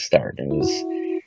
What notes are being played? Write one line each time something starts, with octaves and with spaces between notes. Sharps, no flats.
E4
F#4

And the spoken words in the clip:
start. It was,